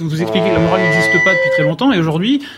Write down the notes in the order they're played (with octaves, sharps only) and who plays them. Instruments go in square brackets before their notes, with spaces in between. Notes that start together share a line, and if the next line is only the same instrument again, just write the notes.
[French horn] A2
[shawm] B5
[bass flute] C5